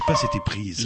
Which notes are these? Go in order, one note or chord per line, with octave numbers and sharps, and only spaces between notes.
A#5
D5
C6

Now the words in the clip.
place était prise.